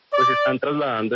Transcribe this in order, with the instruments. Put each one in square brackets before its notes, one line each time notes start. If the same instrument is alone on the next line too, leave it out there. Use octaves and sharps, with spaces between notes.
[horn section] D5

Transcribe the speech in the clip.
pues están trasladando